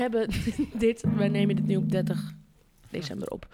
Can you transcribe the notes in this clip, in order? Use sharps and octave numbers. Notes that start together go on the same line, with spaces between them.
D#3 G#3 A#3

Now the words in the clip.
hebben dit, wij nemen dit nu op 30 december op.